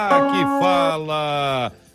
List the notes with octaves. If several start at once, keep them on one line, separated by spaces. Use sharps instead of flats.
C#4